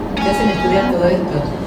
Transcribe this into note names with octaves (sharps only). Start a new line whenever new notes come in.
C#4 G#5